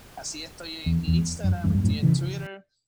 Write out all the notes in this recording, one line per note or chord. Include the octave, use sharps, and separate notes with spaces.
E2
E2
F#2
E2 G2
G2
F#2 A2
C#3 E3